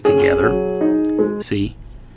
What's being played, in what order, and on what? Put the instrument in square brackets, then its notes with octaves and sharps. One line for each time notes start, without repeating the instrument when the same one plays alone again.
[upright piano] C#4 [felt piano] G#4
[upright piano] F#3
D#4
G#3